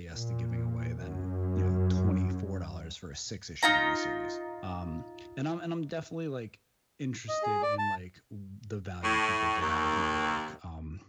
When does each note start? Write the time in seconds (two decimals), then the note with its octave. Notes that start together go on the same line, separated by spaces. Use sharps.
0.12 A#2
0.98 F#2
3.63 D#4 F4 A#5
7.29 D#5
7.43 G#4
7.63 D5
7.79 A5
9.04 A2 C#6
9.61 D#2